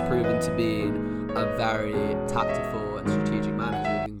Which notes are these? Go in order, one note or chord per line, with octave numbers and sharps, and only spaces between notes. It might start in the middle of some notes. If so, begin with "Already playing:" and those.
Already playing: F#2 E3 B3 E5 F#5 G#5
B4 D#5
A#2 G#3 D#4
C#5
B4 D#5
E2 B2 G#3 C#4
D#5
C#5 E5
G#2 D#3 F#3
G#5
F#5
E5